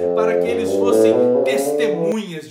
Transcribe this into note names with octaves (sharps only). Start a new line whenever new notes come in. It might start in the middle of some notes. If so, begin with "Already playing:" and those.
Already playing: F2
F#2
G2
A2
B2
C#3
C3
C#3
D3
E3